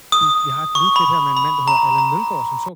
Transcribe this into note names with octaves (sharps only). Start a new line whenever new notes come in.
D#6
C#6
B5
B5
A#5
A#5